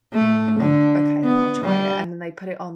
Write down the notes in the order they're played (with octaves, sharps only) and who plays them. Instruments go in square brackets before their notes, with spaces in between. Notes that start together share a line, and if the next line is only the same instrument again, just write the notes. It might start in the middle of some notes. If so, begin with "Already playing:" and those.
[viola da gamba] A3
D3
B3
G3